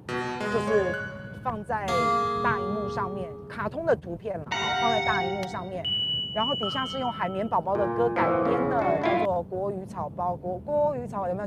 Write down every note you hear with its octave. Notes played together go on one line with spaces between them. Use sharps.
B2
G#3
C#5
F#6
A#3 G#4
G4 F5 F#5 A#5
F#7
F#7
E6
A#2
E2 A#2 E3 F3
C#3
D4 F#4
A2 E4 F4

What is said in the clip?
就是放在大荧幕上面，卡通的图片嘛，好，放在大荧幕上面，然后底下是用海绵宝宝的歌改编的，叫做《国语草包》，国国语草有没有？